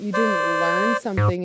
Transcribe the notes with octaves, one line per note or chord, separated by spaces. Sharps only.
C5 D5
G#2